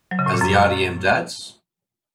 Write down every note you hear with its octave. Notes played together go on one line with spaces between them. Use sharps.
F#3
C#3
A2
A#2
F#2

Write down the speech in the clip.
as the RDM dads,